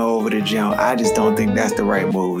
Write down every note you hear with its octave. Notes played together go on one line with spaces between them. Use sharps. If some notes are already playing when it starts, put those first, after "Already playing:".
G4
D#3
D#5
A4
G#2
B3
A#4
D#3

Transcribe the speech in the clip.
over the jump, I just don't think that's the right move